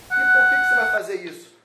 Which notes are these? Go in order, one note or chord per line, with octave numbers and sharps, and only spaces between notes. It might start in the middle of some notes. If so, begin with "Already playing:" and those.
F#5